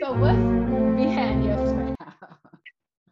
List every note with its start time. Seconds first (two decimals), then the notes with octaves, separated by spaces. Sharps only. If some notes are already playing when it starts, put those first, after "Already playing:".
0.11 A1 A2 F#3 A#3
0.68 A3 C4
1.26 C#2 C3
1.53 A3 C4